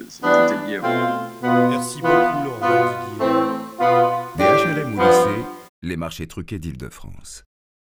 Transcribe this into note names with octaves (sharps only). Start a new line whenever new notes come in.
E3 G3 B3 D4
B2 A3 C4 F4
B2 B3 F4
E3 B3 F4
B2 B3 F4
A2 E3 A3 C4
B2 B3 F4
A2 G3 D4 G4
G2 F3 B3